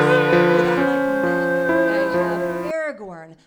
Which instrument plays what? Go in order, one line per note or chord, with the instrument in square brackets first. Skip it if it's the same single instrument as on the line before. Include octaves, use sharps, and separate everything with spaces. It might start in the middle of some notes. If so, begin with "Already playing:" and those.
Already playing: [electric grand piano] D3 F3 [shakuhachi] B4
[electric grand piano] F3
[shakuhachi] B4
[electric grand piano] C#4 [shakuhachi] C5
[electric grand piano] F3
E4
F3